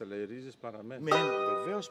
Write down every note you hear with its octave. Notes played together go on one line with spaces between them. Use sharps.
G4 B4 D#5 D#6